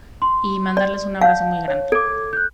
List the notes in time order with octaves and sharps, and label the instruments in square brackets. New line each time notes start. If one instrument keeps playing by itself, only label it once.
[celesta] C6
[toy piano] D5
[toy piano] F5 [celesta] F#5 A5 G6
[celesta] C#5
[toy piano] A4 [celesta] D6 G#6
[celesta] F#6 G6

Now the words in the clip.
y mandarles un abrazo muy grande.